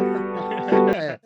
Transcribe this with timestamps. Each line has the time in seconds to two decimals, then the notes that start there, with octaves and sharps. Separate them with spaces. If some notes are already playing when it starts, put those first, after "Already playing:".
Already playing: G3 B3 F#4 A4
0.72 G3 B3 F#4 A4